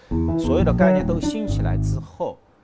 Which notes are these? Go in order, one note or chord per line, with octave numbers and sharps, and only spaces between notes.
E2
E3
E2
A#1
F#3
D#1
D4
G#1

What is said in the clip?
所有的概念都兴起来之后。